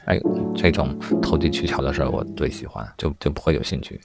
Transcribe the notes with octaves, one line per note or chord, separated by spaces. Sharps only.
A2 F#3 A3 D4 F4
A2 F3 G#3 C#4 E4
G2 E3 G#3